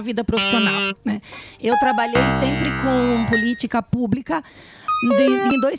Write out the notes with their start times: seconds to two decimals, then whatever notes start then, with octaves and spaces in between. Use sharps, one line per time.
0.37 G3
1.72 G#5
2.15 C2
3.33 A#6
4.88 D#6
5.10 C#5
5.28 G4
5.50 E6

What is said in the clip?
vida profissional. Né? Eu trabalhei sempre com política pública de- de- em dois